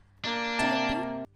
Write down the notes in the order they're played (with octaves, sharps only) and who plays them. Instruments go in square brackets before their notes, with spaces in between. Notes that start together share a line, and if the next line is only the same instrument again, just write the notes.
[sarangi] A#3 [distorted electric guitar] D4
[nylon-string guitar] C3 [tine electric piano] A5